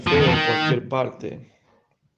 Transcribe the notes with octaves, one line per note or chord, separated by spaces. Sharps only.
F3
F2
D#3
F2
D#3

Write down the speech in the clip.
fe en cualquier parte